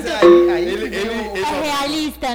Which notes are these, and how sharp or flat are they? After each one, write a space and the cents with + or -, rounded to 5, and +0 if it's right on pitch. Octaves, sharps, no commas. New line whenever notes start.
F4 +0 C5 -30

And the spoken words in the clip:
muito. aí, aí Ele- que ele- ele- É realista,